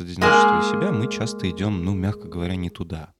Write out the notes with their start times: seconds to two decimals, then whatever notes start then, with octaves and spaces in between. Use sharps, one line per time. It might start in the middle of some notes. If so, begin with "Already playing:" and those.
0.21 G#3 A#3 G#4